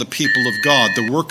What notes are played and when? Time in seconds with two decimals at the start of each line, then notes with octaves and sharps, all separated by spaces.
0.24 A6 A#6
0.63 D#7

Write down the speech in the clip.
the people of God, the work